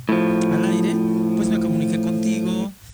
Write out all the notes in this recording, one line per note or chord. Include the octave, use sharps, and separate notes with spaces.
A2 F3